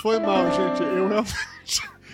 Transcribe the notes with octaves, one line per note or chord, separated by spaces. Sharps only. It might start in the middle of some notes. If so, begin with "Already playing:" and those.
E4
D4
C4
D4